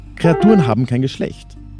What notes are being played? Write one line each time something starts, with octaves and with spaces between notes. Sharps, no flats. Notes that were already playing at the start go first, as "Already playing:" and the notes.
A4
G4
F4
G4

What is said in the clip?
Kreaturen haben kein Geschlecht.